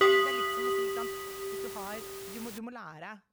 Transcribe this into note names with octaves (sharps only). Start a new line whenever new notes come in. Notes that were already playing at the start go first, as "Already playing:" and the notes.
G4 D#6 B6 F#7